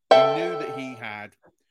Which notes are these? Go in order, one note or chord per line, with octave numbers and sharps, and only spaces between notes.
A4 E5 G5